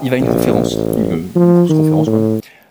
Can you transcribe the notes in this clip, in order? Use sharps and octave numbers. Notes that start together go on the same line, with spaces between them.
A#1
A1
F3
D#3
A2